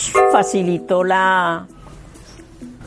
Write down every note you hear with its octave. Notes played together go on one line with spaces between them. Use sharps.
G4 A4 B4 D#5 F#5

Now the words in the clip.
facilitó la